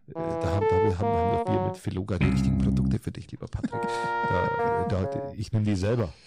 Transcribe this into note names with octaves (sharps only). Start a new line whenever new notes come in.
E3
A4
A#3
F#3
C2 C#3
A#2 A#4
A#3
C#3